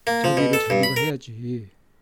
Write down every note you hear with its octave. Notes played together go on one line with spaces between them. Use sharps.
A#3
F3
B2
A4
G2
B5
A#4